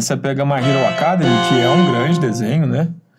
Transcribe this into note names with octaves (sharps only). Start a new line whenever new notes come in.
F3 E5
F3 F4 G4 F#5 G#5 C6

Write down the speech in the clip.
Você pega My Hero Academy, que é um grande desenho, né?